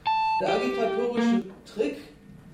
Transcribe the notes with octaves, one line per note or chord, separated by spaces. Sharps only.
A5
G4
A#3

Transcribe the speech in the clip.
Der agitatorische Trick,